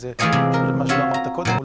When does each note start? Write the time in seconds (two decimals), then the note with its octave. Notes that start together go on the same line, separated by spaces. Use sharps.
0.19 E3 A3 F4 G#4 C#5 D#5
0.32 C3 G#3
0.54 A#4
0.89 F4 F#4 C#5 E5 F5
1.14 A#5
1.45 A#2 F#3 C5